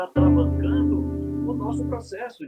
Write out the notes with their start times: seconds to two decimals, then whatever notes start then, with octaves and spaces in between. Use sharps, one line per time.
0.16 E2 C3 D4